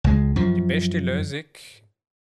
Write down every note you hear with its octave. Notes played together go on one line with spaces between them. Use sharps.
C#2 G#3
F#2 F3